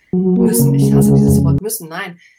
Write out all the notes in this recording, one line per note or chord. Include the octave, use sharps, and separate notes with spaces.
F#3
A#3
C#3
G#3
C#3
F2